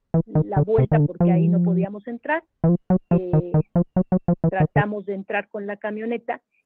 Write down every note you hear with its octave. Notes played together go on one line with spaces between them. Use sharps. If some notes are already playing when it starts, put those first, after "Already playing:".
E3
D#3
D3
C3
D#3
D3
F3
E3
F3
E3
F3
F#3
F3
D#3
D#3
F3
F#3
F#3
F3
E3
D#3
D3